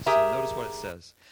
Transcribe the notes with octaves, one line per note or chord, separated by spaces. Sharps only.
G4 G#4 A#4 E5